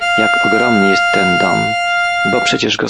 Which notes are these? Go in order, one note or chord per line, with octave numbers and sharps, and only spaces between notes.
F5 F6